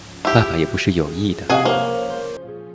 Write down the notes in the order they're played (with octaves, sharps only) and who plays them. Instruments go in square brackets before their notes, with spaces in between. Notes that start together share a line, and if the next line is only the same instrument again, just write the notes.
[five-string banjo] E4 G4
[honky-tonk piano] C3 D#5 F5 [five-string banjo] F#4 G#4 G#5
[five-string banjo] A#3 [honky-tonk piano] A#4 C5 C#5